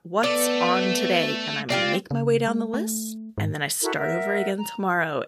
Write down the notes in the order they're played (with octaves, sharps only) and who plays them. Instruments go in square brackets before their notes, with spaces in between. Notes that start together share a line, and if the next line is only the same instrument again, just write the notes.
[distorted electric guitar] A3 [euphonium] B3 [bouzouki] D5
[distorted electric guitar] C4 [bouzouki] F4 G4 D5
[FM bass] C#3
G#3
A3
G#2
[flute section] E4 F#4 A4 A#4
A#4 E5 F#5
A#5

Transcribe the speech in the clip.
what's on today and I make my way down the list and then I start over again tomorrow.